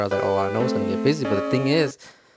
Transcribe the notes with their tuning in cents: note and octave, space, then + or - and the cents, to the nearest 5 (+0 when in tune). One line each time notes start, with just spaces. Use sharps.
G4 +15 B4 +0 D5 -10
A3 +0 C4 +0
C#4 +0 G#4 +25 D5 +40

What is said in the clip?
it. I was like, oh, I know it's gonna get busy, but the thing is,